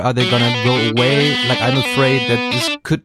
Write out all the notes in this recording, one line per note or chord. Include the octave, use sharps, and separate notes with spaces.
F#3
G3
C4
D4
B3
C4
D3
E3
A3
B3
D4
C4
D4
B3
D4
E4
D4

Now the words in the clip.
Are they gonna go away? Like I'm afraid that this could